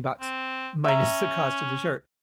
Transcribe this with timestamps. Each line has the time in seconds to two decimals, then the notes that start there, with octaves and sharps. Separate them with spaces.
0.21 C4
0.84 C#4 E5 A#5